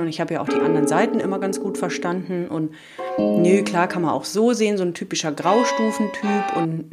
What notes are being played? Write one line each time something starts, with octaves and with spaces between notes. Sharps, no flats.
B3 C#4 D4 G#4 A4
F#4 C5
G#3 D#4
C#4 B5
A3 G4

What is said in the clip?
und ich habe ja auch die anderen Seiten immer ganz gut verstanden und Nö, klar kann man auch so sehen, so ein typischer Graustufentyp und